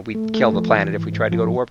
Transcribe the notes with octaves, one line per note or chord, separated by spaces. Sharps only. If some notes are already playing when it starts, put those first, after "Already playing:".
A3
A3
F3
E3
G#2
G#2
F3